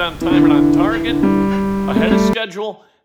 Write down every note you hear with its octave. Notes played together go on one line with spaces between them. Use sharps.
E3
D3
E3
D3
G3
A3
G3